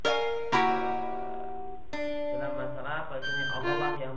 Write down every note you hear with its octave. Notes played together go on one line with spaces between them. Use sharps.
A#4 C#5 D5 F5 G#5
A#3 E4 F#4 G4
D4
G6
F4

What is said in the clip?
e, dalam masalah bahasanya Allah lah yang